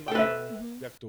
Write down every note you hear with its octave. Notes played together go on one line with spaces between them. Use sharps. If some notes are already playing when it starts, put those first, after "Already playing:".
A4 B4 E5 G5